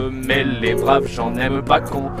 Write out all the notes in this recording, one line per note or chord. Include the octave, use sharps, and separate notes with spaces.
F#4
G#4
A#4
G#4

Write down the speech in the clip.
Mais les braves, j'en aime pas con,